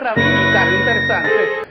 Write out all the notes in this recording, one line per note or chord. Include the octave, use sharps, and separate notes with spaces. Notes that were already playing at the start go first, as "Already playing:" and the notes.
F#1 E4 B4 C#5 A#6
G#4 A4 C5 A6